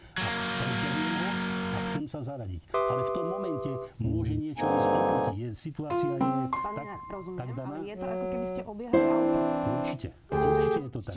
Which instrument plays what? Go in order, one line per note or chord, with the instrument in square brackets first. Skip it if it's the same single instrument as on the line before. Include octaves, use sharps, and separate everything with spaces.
[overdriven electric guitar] F#3 A#3
[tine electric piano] G4 B4 E5 C6 D6 D#6
D#2 A2
[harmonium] G2 D3 A#3 C4 D#4 G#5
[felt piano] F4
C4
C6
[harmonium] F#3
[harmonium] E3 C4 D4 [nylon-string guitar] E4 C5
[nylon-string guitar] D2 [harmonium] G4 G#4 G5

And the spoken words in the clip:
a predbehnem ho a chcem sa zaradiť. Ale v tom momente môže niečo ísť oproti. Je, situácia je Pán tak, rozumiem, tak daná. ale je to ako keby ste obiehali auto. Určite. Čiže Určite čo, je to tak.